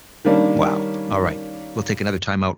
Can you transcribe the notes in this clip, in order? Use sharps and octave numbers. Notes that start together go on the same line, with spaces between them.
D#3 G3 A#3 C#4 D4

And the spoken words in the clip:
Wow. All right. We'll take another time out.